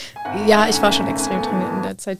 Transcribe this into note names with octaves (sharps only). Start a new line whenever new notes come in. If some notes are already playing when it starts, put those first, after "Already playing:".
G#5
G#1 F#5
A3
D#3 E5
F#5
F#2 G#5
G#1
A3
G#1 G#5
B3
A5
E3